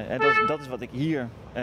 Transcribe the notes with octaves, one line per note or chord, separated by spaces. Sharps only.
A4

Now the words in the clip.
Dat, dat is wat ik hier